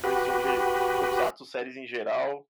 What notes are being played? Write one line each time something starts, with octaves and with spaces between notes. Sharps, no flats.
F#4 G4 B4